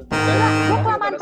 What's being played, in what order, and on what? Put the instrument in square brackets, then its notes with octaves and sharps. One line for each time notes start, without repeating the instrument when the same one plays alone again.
[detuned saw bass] G#2 [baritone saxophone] D#3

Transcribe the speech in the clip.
saya Gila, berterima kasih kelamaan kepada semua.